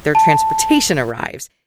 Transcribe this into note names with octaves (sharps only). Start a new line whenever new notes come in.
A5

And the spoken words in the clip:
their transportation arrives.